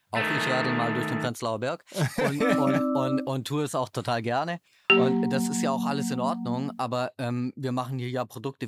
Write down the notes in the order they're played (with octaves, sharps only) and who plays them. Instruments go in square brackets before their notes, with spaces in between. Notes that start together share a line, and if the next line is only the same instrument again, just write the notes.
[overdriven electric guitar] D#3 A3
[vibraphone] C4 D#4 D5 D6 E6
[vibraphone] F#3 A#3 [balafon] G4